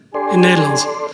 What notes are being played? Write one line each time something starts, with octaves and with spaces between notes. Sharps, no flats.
D4 G4 A4 C#5 D5 G#5 C6